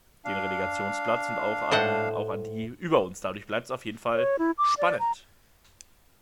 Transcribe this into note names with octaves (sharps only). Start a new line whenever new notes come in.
D4 F5
A2 C5 F#5
C#5
E4
D6
D5
A#5